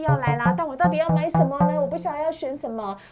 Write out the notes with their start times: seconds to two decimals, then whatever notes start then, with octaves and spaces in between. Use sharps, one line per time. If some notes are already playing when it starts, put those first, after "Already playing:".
0.08 C#3
0.27 D3
0.46 F3
0.84 F3
1.09 E3
1.35 E3
1.61 F3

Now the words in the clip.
要来啦，但我到底要买什么呢？我不晓得要选什么。